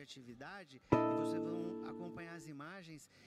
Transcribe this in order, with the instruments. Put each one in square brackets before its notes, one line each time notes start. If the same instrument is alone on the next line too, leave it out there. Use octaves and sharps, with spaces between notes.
[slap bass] A#2 C#4 D4 [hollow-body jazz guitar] E4 A4 D#5